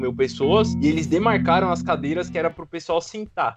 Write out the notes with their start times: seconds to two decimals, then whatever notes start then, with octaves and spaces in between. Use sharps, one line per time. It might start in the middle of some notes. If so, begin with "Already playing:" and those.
Already playing: F2 C3 F3 A#3
0.43 F2 C3 F3 A#3
1.21 F2 C3 F3 B3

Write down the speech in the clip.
mil pessoas, e eles demarcaram as cadeiras que era pro pessoal sentar.